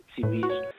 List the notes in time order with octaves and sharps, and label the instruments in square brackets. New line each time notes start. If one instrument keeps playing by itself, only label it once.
[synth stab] A2 [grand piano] B4
[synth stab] F#4
[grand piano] C#5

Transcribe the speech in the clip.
civis